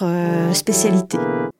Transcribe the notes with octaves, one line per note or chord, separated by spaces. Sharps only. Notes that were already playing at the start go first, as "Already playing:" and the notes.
D3 G3
E3 F#3 G3 E4 G4 A4
B2 D3 E3 A#3 G#4 B4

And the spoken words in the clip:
euh, spécialité.